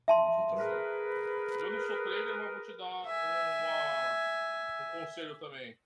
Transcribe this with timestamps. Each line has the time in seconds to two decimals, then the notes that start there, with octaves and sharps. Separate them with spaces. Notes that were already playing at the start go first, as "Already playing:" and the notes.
0.08 E5 A5 C6
0.59 G#4 A#4 B4
3.06 E5 G#5